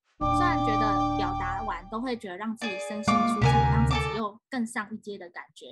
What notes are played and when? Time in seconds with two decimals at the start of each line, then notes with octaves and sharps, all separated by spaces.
0.21 D#1 D4 G5 D6
2.62 G#4 D5
3.08 G#3 A#3 F4 C#6 D6
3.42 D2 C3 G4 A#4 G#5
3.91 A4 A5 D6